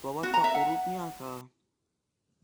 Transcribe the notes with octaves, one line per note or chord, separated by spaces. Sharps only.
F#4
A#5
E5
F#5